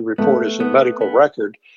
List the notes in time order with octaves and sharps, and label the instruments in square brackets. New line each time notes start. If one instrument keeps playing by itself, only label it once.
[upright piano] A3 [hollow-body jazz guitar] B3
[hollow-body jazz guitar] B3
B3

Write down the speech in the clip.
report is a medical record.